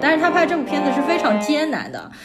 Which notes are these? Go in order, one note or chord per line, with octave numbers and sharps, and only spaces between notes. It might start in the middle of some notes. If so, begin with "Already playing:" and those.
Already playing: F2 C3 D#3
G3
A#2 F3 G3
G#3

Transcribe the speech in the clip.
但是他拍这部片子是非常艰难的，